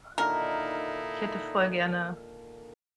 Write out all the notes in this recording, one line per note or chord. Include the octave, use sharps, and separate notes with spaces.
A#2 D3 D#3 D#4 E4 A#4